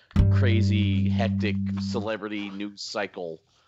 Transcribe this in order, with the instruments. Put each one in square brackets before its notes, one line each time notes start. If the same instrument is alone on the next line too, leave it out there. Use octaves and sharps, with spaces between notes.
[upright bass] G2 G3